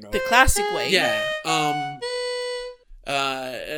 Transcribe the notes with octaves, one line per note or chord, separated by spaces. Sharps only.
C5
G#4
D#5
F#5
B4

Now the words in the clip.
know. the classic way. Yeah. Um. Uh.